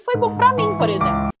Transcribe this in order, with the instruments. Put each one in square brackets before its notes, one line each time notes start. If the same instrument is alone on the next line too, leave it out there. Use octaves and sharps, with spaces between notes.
[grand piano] G#2
G#2
E3 C#6
E3
C#2 D6